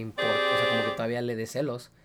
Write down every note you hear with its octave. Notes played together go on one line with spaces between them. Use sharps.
C4 G4 G#4 C5 D5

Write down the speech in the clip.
importa, o sea, como que todavía le dé celos.